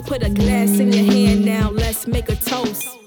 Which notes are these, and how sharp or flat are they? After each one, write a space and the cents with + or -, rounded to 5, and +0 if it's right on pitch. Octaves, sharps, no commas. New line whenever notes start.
G3 +45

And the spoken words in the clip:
Put a glass in your hand now let's make a toast.